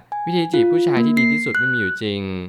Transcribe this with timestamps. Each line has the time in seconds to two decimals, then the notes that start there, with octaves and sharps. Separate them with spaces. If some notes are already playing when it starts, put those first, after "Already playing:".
0.12 G#5
0.54 F4
0.97 A#3
1.17 C7
1.55 F#6